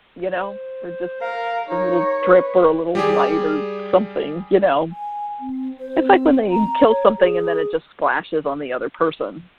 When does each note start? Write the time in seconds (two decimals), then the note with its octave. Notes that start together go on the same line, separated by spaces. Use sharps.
0.20 C5
1.21 A#4 F5
1.69 D#4 C#5
2.22 B4
2.95 G3 G4 G#4
4.92 G#5
5.40 C4
5.80 C5
6.00 C4
6.50 A#5
6.89 C#5
7.18 G#4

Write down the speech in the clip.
You know, or just a little drip or a little light or something. You know, it's like when they kill something and then it just splashes on the other person